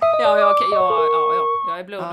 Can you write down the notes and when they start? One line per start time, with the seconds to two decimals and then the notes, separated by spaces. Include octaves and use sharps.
0.02 E5 D#6
0.14 D#5
0.25 D5
0.37 D#6
0.41 D6
0.72 D#5 D6
0.76 C#5 C#6
0.90 A4
0.98 A#4